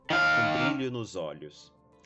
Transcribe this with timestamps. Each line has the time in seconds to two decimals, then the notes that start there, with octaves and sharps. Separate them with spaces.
0.10 D#3 F5